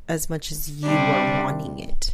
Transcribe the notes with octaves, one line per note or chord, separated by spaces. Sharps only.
C3 G3 D4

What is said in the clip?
as much as you are wanting it.